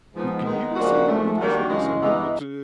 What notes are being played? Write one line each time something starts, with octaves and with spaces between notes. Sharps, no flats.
G#2 F3 G#3 B3 D#4
D#3 G#3 B3 D#4
C#3 F3 A#3 D4 F#4
G#2 F3 A3
D#3 G3 A#3 D4 F#4
F#2 C#3 E3 G#3
G2 E3 G#3 B3 D#4